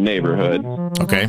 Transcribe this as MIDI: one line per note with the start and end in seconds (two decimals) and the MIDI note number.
0.17 0.37 49
0.39 0.47 49
0.50 0.63 61
0.63 0.74 47
0.76 0.88 53
0.90 1.03 53
1.07 1.19 55